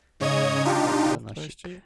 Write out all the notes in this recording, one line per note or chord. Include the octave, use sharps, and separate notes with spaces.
G#2 C#3 C#5 D#5 D#6 G#6
D4 D#4 F4 G4